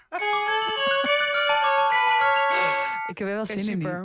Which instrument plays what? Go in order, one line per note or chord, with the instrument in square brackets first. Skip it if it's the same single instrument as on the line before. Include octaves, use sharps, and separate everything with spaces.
[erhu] G#4 [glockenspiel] C#7
[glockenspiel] D6
[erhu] A4 [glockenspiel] G#6
[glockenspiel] F#7
[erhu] C#5 [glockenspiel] F#7
[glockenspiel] F#6
[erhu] D5 [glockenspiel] C#7
[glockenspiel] F#6
[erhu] D5 [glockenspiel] F6
[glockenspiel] A5
[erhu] C#5 [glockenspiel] D6
[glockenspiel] A5
[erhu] B4 [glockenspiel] B6
[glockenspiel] A5
[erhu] C#5 [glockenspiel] F6
[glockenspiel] F7
C#7